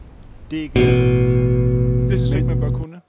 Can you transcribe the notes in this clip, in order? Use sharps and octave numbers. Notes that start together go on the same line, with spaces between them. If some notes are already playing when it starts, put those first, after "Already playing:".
A1 B2